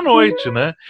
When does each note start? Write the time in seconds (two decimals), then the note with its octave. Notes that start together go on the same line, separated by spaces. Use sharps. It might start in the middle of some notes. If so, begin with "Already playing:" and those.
0.13 D#4
0.30 B4
0.39 C#5
0.48 B4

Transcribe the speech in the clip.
noite, né?